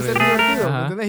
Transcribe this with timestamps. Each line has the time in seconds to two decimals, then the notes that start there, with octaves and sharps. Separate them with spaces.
0.16 G4
0.20 A3 G#4
0.39 A#4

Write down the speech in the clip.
Puede ser divertido, ¿me entiendes?